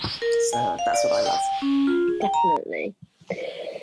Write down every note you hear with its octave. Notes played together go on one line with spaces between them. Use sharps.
A#4
G#5
F5
D5
G5
C#4
F4
G#4
G5
A#5